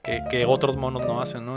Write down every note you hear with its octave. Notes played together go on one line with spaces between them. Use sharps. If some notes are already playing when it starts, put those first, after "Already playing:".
E5
D2 F5
D#5
D3 F3 G#3 D5
C5
D2
D#5
D3 F3 G#3 D5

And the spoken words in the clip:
que, que otros monos no hacen, ¿no?